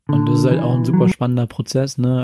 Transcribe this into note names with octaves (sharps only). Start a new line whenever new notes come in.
D3
E3
F#3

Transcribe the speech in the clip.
Und das ist halt auch ein super spannender Prozess, ne?